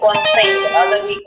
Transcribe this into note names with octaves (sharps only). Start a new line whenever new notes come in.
A5
D#5
G#5
G4